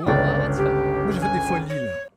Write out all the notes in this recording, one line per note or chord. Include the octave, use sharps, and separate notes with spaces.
G1 C#2 C#3 D5
G4
G#5
C#5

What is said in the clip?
Non, on va avoir du fun. Moi, j'ai fait des folies, là.